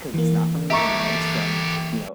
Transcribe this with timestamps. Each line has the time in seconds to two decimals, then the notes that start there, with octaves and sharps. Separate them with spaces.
0.14 E3 A#3
0.70 G4 A4 E5 A#5 C#6